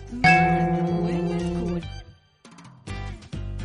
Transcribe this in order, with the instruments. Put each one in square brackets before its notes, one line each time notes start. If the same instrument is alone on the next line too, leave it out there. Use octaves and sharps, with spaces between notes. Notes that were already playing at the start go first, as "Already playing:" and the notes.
[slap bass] E3 F3 [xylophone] F#5 G#6 E7